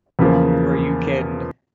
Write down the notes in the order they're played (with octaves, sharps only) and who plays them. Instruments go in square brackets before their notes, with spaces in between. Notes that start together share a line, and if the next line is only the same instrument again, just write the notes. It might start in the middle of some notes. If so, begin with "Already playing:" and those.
[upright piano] E2 C#3 F3 A#3